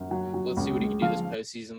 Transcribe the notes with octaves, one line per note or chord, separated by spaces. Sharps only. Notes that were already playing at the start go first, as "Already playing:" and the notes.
Already playing: F#2
F#3
F#3
C#2
G#3
F3 F5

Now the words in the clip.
let's see what he can do this postseason.